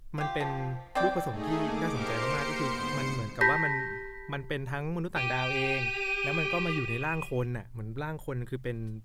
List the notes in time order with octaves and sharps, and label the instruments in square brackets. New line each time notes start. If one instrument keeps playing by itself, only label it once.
[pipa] F4 G4
F3
C4 E4 D5 G5
[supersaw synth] A3 D#4 G#4
[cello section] A#3 [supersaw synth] D6
[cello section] A#3 G4 A#4 [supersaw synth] C5 C6 C#7
[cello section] D2 G#2 B3
[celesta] G4 A5 B5 G6 A#6 B6
[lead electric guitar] G4 [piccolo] D#7